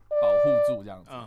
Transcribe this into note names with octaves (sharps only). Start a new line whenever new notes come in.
D5